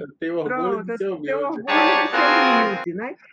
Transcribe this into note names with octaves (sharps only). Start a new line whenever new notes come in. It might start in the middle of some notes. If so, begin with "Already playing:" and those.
G#2 G3 G4 G#4 C#5 A5
B3 C4 F4 F#4 G#4 A#4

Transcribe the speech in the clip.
tem orgulho de ser humilde. Tem orgulho de ser humilde, né?